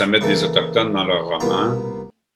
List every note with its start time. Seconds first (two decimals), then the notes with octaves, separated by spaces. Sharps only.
0.21 C#3 E3 A#3 A4
1.40 C2 A#3 B3 F4 A#5